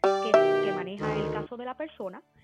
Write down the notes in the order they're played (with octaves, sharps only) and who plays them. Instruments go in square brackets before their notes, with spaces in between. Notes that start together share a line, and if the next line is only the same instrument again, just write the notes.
[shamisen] G3 [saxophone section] D5
[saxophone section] B2 D#3 G4 [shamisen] E5
[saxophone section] D2 D#3